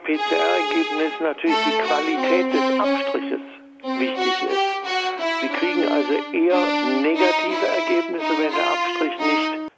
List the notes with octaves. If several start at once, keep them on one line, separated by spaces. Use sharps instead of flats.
G#4
A3 A4
F#4
C4
C4
C#4
C4
F#4
G4
F#4
E4
D4
D4
D#4
E4
D#4
F4
D#4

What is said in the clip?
PCR-Ergebnis natürlich die Qualität des Abstriches wichtig ist. Sie kriegen also eher negative Ergebnisse, wenn der Abstrich nicht